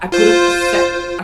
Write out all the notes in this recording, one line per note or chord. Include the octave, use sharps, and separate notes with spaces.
F4 C5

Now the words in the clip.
I couldn't accept I